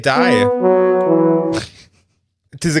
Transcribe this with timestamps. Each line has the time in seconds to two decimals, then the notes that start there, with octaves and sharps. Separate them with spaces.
0.16 B3
0.62 F#3
1.07 E3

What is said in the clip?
die. Diese